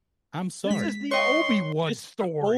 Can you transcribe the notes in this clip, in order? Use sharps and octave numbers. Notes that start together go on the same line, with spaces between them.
G#3 B6
C#5 D#5 G5 C6 C#6